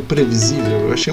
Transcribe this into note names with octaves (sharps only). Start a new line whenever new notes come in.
E3 B3 F#4
E4
A4
E3 C#4 F#4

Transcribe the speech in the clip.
previsível? Eu achei